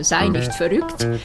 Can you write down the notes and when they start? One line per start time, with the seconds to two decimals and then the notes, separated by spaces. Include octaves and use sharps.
0.20 F2
0.34 B2
0.50 G5
0.81 E4
1.00 A#2